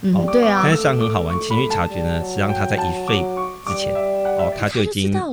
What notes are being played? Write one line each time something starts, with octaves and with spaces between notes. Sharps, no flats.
G3
D6
B3 D6
D6
A3 E6
D6
A3 C#6
B5
A5
G3
F#3
G5
A5
D6
C#6
G3 D6
E5
F#5
E5
D5